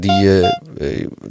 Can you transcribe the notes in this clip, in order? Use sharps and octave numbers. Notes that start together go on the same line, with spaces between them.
F5
F5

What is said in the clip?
Die, eh, eh,